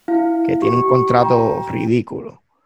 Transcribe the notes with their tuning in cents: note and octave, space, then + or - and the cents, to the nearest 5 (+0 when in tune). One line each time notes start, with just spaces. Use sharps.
E4 +5 F5 +0
G4 -45 C#6 -15
G5 +10 A#5 +25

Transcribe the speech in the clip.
Que tiene un contrato ridículo.